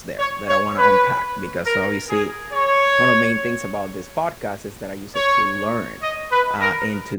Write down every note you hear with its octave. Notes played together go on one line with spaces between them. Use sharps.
C#5
C#5
B4
A#4
G#4
C#5
C#5
D#5
B4
A#4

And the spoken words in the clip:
there that i want to unpack because obviously one of the main things about this podcast is that i use it to learn uh, and to